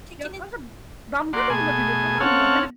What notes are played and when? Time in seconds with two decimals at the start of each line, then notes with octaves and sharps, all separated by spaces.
1.33 A#3 F#4 D5 C6
1.50 B2 A3 G#4 G#5
2.20 C4 C#4 A4 C#5 F5 F#5